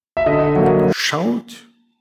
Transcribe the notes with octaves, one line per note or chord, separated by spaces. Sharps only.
E5
D3 D#5
F#3 A#3